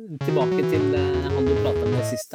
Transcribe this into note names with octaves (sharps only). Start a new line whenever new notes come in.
C#3
D#3 F#4
E3
F#3
E3
G#2
A2
F#2
E2
F#4
F#2 G#4
E2
G#2
F#2
E2
G#2
B2
A2 D#5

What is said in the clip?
tilbake til eh, han du prata med sist